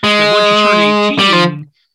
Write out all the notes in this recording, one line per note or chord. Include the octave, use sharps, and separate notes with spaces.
G#3
G3
F3